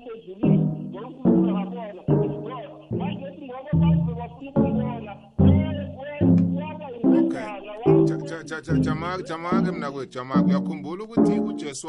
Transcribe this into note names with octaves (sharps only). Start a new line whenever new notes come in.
D#3 G3 B3 D#4
F#3 A#3 C#4 E4 A4
D3 G3 A#3 D#4 G#4
A#2 F3 G#3
E2 C#3 E3
F2 C#3 F3 A3 C#4
F#2 D3 G3 C4
G#2 F3 G#3 C4
G3 C4 E4
D#3 G#3 C#4 E4 G4
E2 C3 D#3 G#3 C4
F3 A#3 D4 F#4
F#3 A#3 D4
F3 A3 D4 F4 G#4